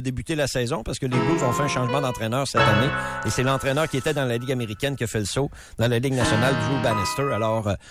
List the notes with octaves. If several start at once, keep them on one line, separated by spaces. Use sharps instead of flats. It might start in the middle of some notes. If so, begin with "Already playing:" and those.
C#3 E3 F#3 E4
F4
B4
C2 A4 C#5 E6 F#6
F#2 D#3 D#4
B5 D#6